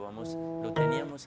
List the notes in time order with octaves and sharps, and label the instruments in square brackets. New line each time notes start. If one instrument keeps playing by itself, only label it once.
[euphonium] E3
[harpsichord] D#3 [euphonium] E3 [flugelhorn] A#4